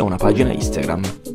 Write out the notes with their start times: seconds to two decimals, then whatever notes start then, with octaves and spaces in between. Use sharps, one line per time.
0.20 G#3 D#4 F#4 A4 C#5